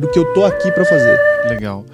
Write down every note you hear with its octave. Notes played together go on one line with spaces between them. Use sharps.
B4
D5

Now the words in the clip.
do que eu tô aqui pra fazer. Legal.